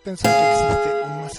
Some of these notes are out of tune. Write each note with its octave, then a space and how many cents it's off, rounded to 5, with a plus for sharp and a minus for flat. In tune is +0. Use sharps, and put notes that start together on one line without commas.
G#4 +0 F5 -20